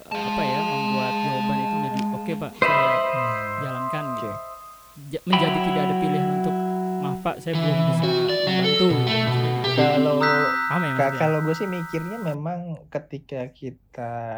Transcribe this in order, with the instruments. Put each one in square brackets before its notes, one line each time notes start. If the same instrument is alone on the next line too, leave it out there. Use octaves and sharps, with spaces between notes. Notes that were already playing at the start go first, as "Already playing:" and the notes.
[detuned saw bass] G#3 [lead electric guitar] F5 A5
[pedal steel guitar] C5 D#5 E5 B5
F#3 E4 G5 B5
[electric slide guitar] E3
F#4
D5
F#3
A4
B2
A3
B2
G4
C4
[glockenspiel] A#5 D#6 E6 F#6 G6 B6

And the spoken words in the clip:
apa ya membuat jawaban itu menjadi oke Pak saya Hmm. jalankan gitu Oke. Ja- menjadi tidak ada pilihan untuk maaf Pak saya belum Mhm. bisa membantu gitu maksudnya gitu kalau ya maksudnya kalau gue sih mikirnya memang ketika kita